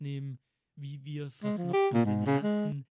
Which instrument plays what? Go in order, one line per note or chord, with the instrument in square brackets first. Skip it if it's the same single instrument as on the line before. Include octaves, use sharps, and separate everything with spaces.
[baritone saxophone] G#3
F3
G4
A#2
G#2
C#3
G#3